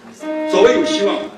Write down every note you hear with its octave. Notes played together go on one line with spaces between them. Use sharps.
D#4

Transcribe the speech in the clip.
所谓有希望，